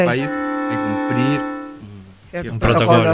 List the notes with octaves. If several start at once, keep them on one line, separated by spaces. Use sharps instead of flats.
C4 D4 E4 F#4 A4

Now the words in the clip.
un país, hay que cumplir un, Ciertos ciertas- Un protocolo.